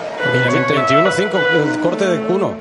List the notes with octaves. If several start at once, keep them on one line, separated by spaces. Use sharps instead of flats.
B4
C#5
E5
B4
B4
D#4
A3